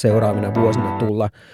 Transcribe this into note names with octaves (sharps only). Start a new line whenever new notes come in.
A1 A3
B3
G2 E3 A3
B3